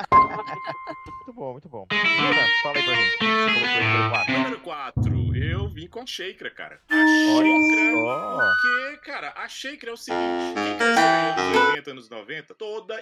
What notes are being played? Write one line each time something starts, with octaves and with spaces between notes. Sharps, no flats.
C6
G#3
E4
D3
A#4
F4
A#4
A3
G#4
B3
A2
G#5
C3
E1 D2 G#2 B2
D#4 A6
D7
D#6
F#6
F2
G#2
A#3
E3 G5
F#2
A4 B4